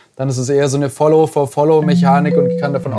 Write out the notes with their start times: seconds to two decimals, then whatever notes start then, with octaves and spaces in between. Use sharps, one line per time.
1.82 F3
2.31 B4